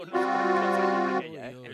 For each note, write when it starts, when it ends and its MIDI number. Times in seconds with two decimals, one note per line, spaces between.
0.13 1.18 55
0.13 1.18 60
0.13 1.18 65
0.13 1.18 66